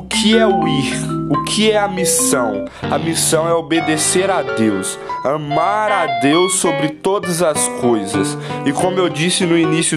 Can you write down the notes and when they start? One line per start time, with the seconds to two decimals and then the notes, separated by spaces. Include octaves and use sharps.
0.13 A3
0.33 F#4
0.50 G5
0.62 C4
0.92 D#3
1.09 E4
1.34 C6
1.74 G#5
1.97 B4
2.19 C4
2.33 F6
2.54 D5
2.83 D2 G2 A#3
3.76 G#1 F5 F#5
3.96 G4
4.47 A4 C#5 F6
5.09 B5
5.50 F5
5.87 C4
6.07 F5
6.33 C#6
6.65 C#4
7.23 D5
7.55 B3
7.83 A#3
8.14 D3
8.50 B3
8.79 C5
9.10 C4
9.42 D#4
9.63 F#4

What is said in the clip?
que é o ir, o que é a missão. A missão é obedecer a Deus, amar a Deus sobre todas as coisas. E como eu disse no início